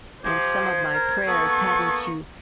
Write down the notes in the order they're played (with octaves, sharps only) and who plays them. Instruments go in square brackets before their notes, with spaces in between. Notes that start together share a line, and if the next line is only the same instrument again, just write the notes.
[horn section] F3 [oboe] G4 [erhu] C5 [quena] G#6
[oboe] A#4
[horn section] A#3 B3 [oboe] A4 [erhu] C#6